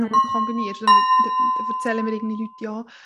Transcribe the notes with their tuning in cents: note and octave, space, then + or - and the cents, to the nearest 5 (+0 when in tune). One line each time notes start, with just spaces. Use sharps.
C6 +45
C6 -35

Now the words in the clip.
noch kombinierst. Und dann, dann erzählen mir irgendwie Leute, ja,